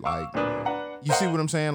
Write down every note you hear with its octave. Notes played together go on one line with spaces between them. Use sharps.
F5 C#6 D6 E6
D1 A#2 A#3 D4 B4 D#6
D4 B4 F#5 A#5
A#4 C5 D#5 F5 F#5 C6